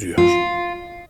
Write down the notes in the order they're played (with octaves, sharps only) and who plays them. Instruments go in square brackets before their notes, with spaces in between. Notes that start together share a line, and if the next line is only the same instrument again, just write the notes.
[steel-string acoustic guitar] F4